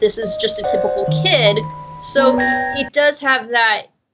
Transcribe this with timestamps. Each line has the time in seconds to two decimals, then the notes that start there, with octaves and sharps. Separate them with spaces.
0.23 D#5
0.64 C5 D5 F#5
1.08 D#3
1.46 B5
2.17 B3 B4 C#5 D5 A#5
2.38 G5 G#6 A#6